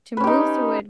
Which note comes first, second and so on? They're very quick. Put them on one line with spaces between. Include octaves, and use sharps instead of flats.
B4 C#4 G4 D#4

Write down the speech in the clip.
to move through it